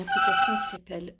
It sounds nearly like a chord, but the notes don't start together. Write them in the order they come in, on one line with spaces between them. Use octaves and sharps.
G5 F#6 E6